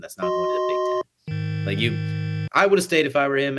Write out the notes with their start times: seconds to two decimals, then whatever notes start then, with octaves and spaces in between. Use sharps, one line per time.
0.22 F#4 D#5 C6
1.28 G#2 D#3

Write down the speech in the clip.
That's not going to the Big Ten. Like you, I would have stayed if I were him.